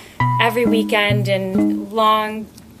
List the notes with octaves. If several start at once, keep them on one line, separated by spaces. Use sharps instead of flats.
B2 B5
G#3 D#4
B2
G#3 D#4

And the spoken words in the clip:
every weekend and long,